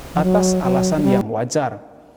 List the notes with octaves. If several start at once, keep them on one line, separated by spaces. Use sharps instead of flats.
F3
F#3
F#3
F#3
G3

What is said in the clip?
atas alasan yang wajar,